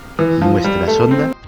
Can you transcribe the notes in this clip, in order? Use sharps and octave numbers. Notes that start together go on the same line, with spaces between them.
E3
F3
G3
A3
C4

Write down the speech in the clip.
Nuestra sonda